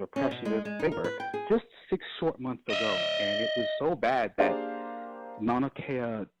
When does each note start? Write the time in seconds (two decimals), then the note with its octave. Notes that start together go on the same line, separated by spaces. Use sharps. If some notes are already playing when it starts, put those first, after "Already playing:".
0.16 C#4
0.31 B2
0.45 G#3
0.65 G#3
0.80 D#4
0.92 A#4
1.04 B4
1.20 G5
1.34 G#4
2.70 D#5 E5
4.38 A#3 D4 G4 G#4 C5 F5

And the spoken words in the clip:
oppression that they were just six short months ago. And it was so bad that Mauna Kea